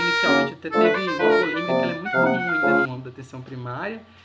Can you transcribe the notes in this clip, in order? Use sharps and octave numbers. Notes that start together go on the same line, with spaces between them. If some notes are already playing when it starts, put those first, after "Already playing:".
Already playing: A#4
C#3 F#3 A#3 C#4
D3 F3 A3 A4
B4
D5
C5
D3 F3 A3 B4
A#4
B4
D5
C3 F3 A#3
F#5
C3 F3 A#3 F5
F#5
F#5
F5
C#3 F3 A3 C#4 F4